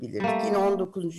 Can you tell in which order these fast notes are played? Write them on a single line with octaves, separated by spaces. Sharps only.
G3 A#3 A3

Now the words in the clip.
bilirdik. Yine 19.